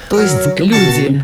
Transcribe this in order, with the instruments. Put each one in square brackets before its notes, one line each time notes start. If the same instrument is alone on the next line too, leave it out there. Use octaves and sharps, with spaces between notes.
[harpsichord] F#3 A#4
[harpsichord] F#4 F5 C#6 [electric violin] A5